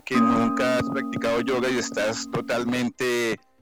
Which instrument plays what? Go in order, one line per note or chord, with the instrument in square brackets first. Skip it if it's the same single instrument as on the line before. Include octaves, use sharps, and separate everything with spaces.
[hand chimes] A#3 C#4 D#6